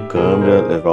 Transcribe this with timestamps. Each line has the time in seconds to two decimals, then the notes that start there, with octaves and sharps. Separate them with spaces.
0.16 E2 B2 G3 G#4 A#4
0.41 A#4 C5